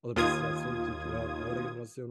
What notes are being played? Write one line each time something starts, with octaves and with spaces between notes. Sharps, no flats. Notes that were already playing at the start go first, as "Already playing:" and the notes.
D#2 F4 D#6 G#6